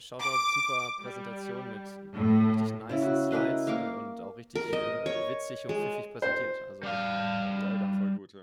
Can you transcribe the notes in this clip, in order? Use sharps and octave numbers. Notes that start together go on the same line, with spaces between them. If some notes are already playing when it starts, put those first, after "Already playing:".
D6
G3
A2
C#3 E4
F#4
E4 A#4 B4 D#5
A#3 F5 C#6 D6
A#4
D#5
C#5
G#3
C5
G3 F5